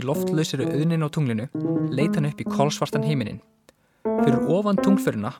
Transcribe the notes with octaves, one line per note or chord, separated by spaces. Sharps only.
F#3
E3
D#3
E3
D#3
G#3
G#3
A3
A3
A#3
B3
C4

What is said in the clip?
í loftlausiri auðnin á tunglinu, leita hann upp í kolsvartan heiminin. Fyrir ofan tunglferina